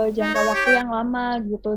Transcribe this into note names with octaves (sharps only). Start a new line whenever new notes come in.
D#4
C#5
G4
G5